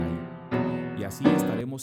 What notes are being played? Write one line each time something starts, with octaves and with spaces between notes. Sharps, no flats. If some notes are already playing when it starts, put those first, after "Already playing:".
Already playing: E2 C3 F3
E2 B2 F#3
F#2 D#3 F#3 B3 D4